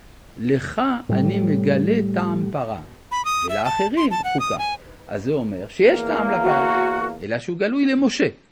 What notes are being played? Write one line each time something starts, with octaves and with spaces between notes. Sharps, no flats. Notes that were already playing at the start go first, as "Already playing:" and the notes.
A2 G3
B5
D#6
E5
A5
C6
A5
F#5
D#6
G#5
E2 A#3
F#4